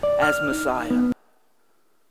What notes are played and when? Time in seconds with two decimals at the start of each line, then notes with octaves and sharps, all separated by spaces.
0.03 D5
0.22 F6
0.52 D#4
0.91 B3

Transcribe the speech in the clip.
as Messiah.